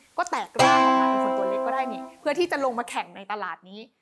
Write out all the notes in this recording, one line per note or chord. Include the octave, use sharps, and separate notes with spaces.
C4 E4